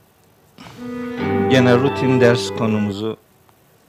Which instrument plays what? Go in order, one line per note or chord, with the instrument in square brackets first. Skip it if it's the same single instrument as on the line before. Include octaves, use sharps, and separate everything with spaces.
[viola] B3 A#4
[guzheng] G2 D#3
E4 E5
[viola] E4 G4 [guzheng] A5
[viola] G#4 B4